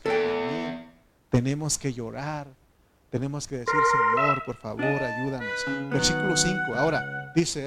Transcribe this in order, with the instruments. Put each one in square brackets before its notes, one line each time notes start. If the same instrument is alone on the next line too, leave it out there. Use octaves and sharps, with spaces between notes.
[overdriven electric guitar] E2 [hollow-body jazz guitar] A4 G5
[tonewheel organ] A#4 [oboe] C6
[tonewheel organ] E5
[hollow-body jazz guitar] D4 D#5 [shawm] A5
[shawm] B4
[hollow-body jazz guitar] C#3
[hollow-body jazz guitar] D#3 F#3 B3 [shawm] F#5
[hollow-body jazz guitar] C#2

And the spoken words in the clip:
que gemir, tenemos que llorar, tenemos que decir, Señor, por favor, ayúdanos. Versículo 5, ahora dice